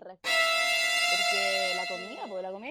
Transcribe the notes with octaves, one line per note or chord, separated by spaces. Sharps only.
E5 F5